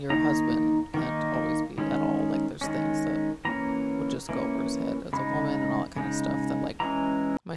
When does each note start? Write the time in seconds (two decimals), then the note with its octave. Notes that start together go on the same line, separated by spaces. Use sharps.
0.10 D#3 A#3 D#4 A#5
0.94 D#3 A#3 D#4
1.78 D#3 G#3 C#4
2.61 D#3 G#3 C#4
3.45 E3 A#3 C#4 A#5
4.29 E3 A#3 C#4
5.13 C#3 G#3 D#4 B5
5.96 C#3 G#3 D#4
6.80 E3 G#3 C#4 A#5